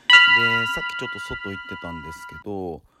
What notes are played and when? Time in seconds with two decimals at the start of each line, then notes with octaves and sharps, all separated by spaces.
0.10 B5 F6